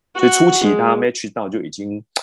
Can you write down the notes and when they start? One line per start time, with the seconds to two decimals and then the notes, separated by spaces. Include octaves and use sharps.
0.15 F#4 F#5
0.64 G#3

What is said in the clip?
所以初期他 MatrixDAO 就已经